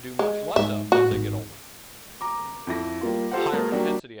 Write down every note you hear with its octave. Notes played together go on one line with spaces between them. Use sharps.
G#3
G#2 E5
A2 F#4
G#1
A#5 D6
F2 E4 A#6
G3 A#3 F4
F4 G4 A4 C5 F5 F#5
F#3 G#3 A#3 A#4 A5
F#3 G3 A#3 D4 F#4